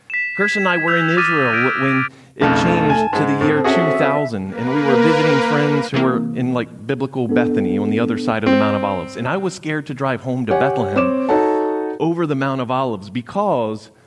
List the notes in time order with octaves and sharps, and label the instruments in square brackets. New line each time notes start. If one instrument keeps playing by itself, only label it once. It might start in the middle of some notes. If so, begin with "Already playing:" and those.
[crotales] B6 E7
G#6
E6 F#6 G6 F7
D6 D#6 F6 A6 A#6 D#7
G6 G#6 A#6 D7 D#7
[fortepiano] B1 F2 C#3 [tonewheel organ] A3 [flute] A5
[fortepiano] G#5
G#2 G#3
[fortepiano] A2 [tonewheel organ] C4 A4
[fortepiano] C#4 F#4 G#4 [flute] E5
[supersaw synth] A#3 A#4 B4
[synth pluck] C3 E3 A#3
[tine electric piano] B3 D4 A4
[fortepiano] C4
[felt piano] G4 C#5 F#5 G#5
C4 C#5 D6 E7
D#4 F#4 A4 C#5 F#5 A5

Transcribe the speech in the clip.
Kirsten and I were in Israel when it changed to the year 2000, and we were visiting friends who were in like biblical Bethany on the other side of the Mount of Olives. And I was scared to drive home to Bethlehem over the Mount of Olives because